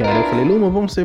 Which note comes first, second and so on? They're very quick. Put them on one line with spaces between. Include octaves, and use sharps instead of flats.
B3 A#4 F4 E4 D4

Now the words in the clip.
era. Eu falei, Luma, vamos ser